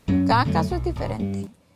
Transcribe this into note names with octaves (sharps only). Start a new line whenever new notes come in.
F#2 F#3 C#4
A2
F2 D3 F#3 A3
B1
D1
G2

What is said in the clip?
Cada caso es diferente.